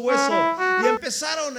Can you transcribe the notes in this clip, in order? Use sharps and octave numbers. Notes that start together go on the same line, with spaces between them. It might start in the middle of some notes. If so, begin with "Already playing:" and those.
C#4
E4
F#4
A4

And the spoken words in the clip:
hueso. Y empezaron